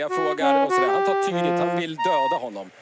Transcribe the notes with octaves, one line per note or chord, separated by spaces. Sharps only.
F#4
C#4
F#4
G4
F3
A#5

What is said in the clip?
jag frågar och sådär. Han tar tydligt, han vill döda honom